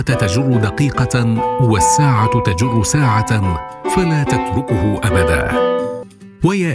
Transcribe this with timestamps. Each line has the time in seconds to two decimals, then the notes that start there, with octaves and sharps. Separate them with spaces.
0.10 B3 E4 B4 D5
0.52 A3 E4 G4 B4 E5
0.94 A3 E4 G4 B4 E5
1.35 B3 B4 F#5 A5
1.77 B3 B4 F#5 A5
2.18 B3 B4 F#5 B5
2.60 C4 B4 F#5 B5
3.01 C4 A4 C5 F#5 B5
3.43 A4 C5 F#5 B5
3.84 D4 F#4 B4 F#5 A5
4.26 C4 F#4 B4 F#5 A5
4.68 C4 F#4 A4 D5
5.09 B3 F#4 A4 D5
5.51 B3 E4 A4 D5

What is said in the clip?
تجر دقيقة والساعة تجر ساعة فلا تتركه أبدا. ويا